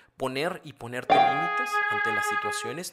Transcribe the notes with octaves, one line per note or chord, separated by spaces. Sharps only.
G#4 F5 G5